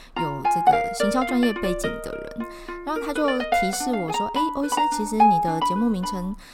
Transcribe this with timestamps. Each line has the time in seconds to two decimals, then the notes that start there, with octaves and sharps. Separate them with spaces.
0.16 F4 A#5
0.44 F4 G#5
0.67 F#5
0.72 A#4 F5
1.00 A#4 D5
1.21 F5
1.29 F4
1.43 D5
1.56 F4
1.64 D5
1.84 A#4 D#5
2.12 A#4
2.40 F4
2.68 F4
2.96 A#4
3.15 B4
3.24 A#4 D5
3.40 D#5
3.52 B4 F5
3.73 F#5
3.80 D4
3.93 F5
4.08 G#4 G#5
4.14 A#5
4.36 D4 B5
4.63 B4
4.72 B5
4.77 A#5
4.92 D4
5.19 G#4 G#5
5.47 D4
5.61 B5
5.76 B4
6.02 D4 B5